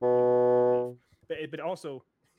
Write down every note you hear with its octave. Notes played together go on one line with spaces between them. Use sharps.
B2